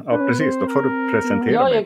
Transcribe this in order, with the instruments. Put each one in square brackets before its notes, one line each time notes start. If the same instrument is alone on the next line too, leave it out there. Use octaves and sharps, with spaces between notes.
[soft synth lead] D4 [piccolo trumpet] B4
[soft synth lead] C#4
B3
[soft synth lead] C4 [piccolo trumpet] C5
[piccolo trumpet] A#4
[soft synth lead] B3
A#3
B3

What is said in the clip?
ja precis, då får du presentera ja, mig.